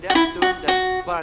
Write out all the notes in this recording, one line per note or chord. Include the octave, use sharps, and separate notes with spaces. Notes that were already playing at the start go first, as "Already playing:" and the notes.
F#4
E4
F#4
F#4